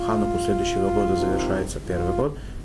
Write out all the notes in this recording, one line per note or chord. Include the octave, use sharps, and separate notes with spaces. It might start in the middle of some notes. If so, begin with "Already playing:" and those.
Already playing: F4
C3 D#3
F4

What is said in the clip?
Хануку следующего года завершается первый год,